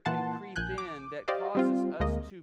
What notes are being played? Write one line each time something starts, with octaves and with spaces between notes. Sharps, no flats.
A#2 E3 F#5 A5 C6
A#1 G#5 F#6 G6
D6
G4 C5 D5 D#5 F5
G3 C4 F4
D2 G#3 A#3 D#5